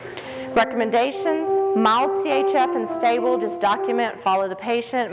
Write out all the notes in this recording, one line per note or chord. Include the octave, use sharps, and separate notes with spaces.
C4
G4
G4
G4
G4
F4
E4
F4
G4